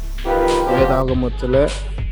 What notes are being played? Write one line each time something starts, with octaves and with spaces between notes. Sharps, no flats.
F2 D#3 F4 G4 B4
B2 F3 F#3 C4 F4 G4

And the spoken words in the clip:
வேதாகமத்தில்